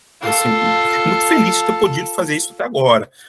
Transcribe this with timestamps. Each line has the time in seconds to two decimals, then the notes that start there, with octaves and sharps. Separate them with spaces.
0.22 F4 A4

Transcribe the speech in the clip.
assim, fico muito feliz de ter podido fazer isso até agora.